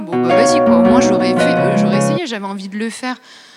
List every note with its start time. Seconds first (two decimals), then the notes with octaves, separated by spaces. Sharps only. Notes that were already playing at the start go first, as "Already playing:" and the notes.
Already playing: D#4
0.12 B2
0.29 D#4 C#5 F5
0.48 B2
0.66 A#3
0.85 B2
1.02 D#4
1.20 B2
1.36 F3 B4 D#5
1.57 C#3
1.74 G#3
1.93 C#3